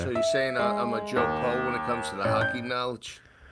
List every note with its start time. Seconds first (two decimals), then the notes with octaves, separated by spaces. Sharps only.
0.15 E5
0.59 G#3
1.16 D#2
2.24 A1
2.41 G6